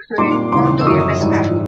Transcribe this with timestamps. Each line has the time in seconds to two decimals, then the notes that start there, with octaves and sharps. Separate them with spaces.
0.18 A#2 G3 C4 D#4 C6 D6
0.52 D#2 C#3 E3 G3 C4 C6 D6
0.81 E6
0.87 F#2 D3 F3 C#6 D#6
1.20 G#2 E3 G3